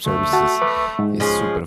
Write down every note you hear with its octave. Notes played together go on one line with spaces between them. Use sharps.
D2 A3
F#4 A5
B4 B5 D6
G#2
F3 G#3 C#4